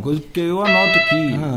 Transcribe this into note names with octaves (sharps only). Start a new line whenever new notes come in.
E5